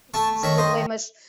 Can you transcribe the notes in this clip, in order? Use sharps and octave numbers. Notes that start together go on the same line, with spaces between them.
A3 A5 C#6
D#3 C#5 E5
C5 D#5